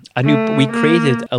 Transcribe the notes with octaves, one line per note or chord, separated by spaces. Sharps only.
A3
A#3